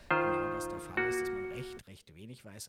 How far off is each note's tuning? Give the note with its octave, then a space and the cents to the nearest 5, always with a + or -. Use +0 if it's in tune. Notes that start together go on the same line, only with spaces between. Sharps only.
D#3 +0 F4 -10 C5 +0
A#3 +0 F#4 +0